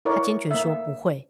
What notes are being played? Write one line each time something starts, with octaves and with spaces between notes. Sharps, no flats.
E4 A#4 C#5 D5
A#3 E5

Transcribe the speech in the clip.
他坚决说不会。